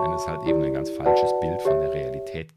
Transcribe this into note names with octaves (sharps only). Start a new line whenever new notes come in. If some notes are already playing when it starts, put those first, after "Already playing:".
Already playing: F#4 C#5 E5 A5 C#6
E4 G4 D5
F#4 B4 D5 F#5 A5
G4 C#5 E5